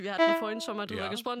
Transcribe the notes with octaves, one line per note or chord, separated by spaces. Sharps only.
E4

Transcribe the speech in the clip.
Wir hatten vorhin schon mal drüber Ja, gesprochen.